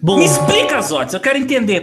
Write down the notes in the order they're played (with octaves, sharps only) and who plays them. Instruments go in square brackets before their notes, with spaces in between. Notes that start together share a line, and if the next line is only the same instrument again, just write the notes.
[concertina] C#4 F#4 [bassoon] D4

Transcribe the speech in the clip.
Bom, me explica, Zotes, eu quero entender.